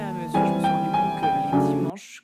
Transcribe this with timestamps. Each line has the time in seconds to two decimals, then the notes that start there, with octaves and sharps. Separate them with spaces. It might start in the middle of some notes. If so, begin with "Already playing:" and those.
Already playing: D#3 A#3 A5
0.34 E3 G3 C4 G#5
0.64 G5
0.94 G#5
1.23 G5
1.52 C#3 F#3 A3 D4 G#5